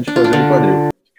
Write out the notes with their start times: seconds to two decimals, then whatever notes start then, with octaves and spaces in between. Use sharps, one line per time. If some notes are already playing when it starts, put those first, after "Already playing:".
0.08 D4
0.16 F4
0.24 D4
0.33 D3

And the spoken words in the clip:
displasia do quadril.